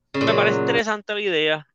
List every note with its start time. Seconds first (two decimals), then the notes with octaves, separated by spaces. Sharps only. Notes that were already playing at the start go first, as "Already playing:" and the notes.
0.14 C#3
0.21 A#2
0.27 F#3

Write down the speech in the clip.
me parece interesante la idea.